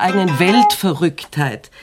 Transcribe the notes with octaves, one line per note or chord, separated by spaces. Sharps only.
C4 C5
C4 B4
G#4 C5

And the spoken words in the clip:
eigenen Weltverrücktheit